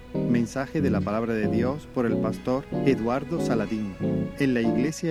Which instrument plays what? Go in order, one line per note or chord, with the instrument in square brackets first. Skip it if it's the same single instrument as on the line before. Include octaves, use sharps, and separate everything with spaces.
[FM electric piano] D#3 G3 C4 D#4
F#2 D3 F#3
G2 E3 G#3 C#4 F4
B2 F#3 A3 C#4
D3 F#3 B3 D4 F4
D#3 G#3 C#4 F#4
G#2 D#3 F#3 A3 C4
E3 A3 D4 F4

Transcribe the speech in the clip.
Mensaje de la palabra de Dios por el pastor Eduardo Saladín en la Iglesia